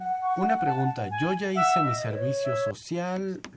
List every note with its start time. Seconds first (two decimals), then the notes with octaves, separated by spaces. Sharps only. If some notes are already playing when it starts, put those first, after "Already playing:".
Already playing: F#5
0.22 C#6
0.67 A5
1.11 G#5
1.55 E5 F#5
1.84 D#5
2.10 B4
2.14 C#5
2.44 E5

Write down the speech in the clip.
Una pregunta, yo ya hice mi servicio social,